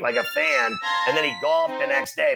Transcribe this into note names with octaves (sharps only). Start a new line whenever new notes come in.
F6 A6
E6
F5 A5 A#5 C6 G#6 A#6
B6
C4 D#4 C5